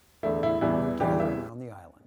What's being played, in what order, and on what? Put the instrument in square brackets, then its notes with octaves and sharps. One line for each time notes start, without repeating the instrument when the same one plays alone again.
[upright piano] E2 D3 A3 E4
E4
E2 E3 G3 B3 E4
E2 E3 G3 B3 G4
E5